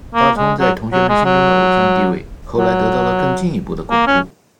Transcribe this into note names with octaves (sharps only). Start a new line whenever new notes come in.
A#3
G#3
F#3
F#3
G#3
F#3
F#3
A#3
C#4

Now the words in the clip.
大葱在同学们心中的偶像地位，后来得到了更进一步的巩固。